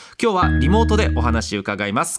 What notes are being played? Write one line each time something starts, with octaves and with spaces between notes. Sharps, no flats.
D#2 D#4 G#6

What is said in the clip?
今日はリモートでお話を伺います。